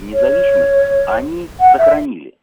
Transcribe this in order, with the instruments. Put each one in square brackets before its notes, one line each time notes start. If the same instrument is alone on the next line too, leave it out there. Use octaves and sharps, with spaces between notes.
[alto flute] C#5
F#5
E5